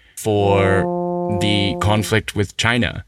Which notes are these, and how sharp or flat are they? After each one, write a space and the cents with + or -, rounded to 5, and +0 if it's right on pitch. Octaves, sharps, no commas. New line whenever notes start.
F3 +10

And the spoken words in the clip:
for the conflict with China.